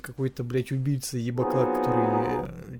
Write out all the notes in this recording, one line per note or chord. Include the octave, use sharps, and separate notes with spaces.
F#3 B3 C4 D#4 F4 G#4